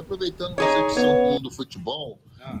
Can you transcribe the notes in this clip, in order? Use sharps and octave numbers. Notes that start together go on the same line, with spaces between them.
D#4 G#4 C#5
B3 C#5